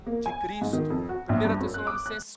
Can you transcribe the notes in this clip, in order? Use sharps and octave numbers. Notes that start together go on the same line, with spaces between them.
A#3
G#5
G#2
D#3
F2
F#4
A#1
G2
F#2
F#6
D6
F#6